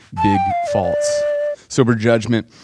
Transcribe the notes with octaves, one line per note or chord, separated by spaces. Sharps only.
A5
G5
F5
D5
D5